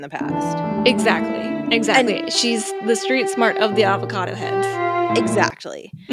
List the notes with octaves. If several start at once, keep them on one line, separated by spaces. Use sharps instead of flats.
D3
E3 D4
A3
G3
A3
G3
A3 E4
A#3
A3
D3
D3 E4
E4
G4
A#2
G4
F4
A2 E4
A#2